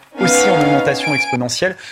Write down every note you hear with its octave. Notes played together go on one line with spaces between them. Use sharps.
B3 C#4 D#4 F5
G#5 D7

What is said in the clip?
aussi en augmentation exponentielle.